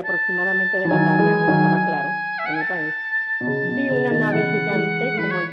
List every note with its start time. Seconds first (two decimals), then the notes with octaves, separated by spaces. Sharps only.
0.05 A5
0.85 E3
0.90 D#3 F#3 G#5
1.19 E3 G#3
1.48 D#3 F#3
1.76 G#5
2.39 E5
2.46 F#5
2.54 G#5
2.61 A5
3.41 B2
3.47 C#3 A5
3.69 B2
3.91 C#3
4.11 B2 D#3
4.33 C#3 E3 F#5
4.70 A3
4.75 E3 G#3
5.14 A3
5.18 E3 G#3 B4
5.31 C#5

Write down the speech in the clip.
aproximadamente de la tarde, aún estaba claro en mi país, vi una nave gigante como el